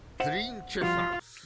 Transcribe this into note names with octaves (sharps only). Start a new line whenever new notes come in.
C5 E5 F#5
F3 G3 F4 F#4